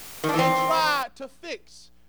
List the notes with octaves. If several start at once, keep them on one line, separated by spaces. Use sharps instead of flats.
D#3
D4
E3
C4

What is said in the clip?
They tried to fix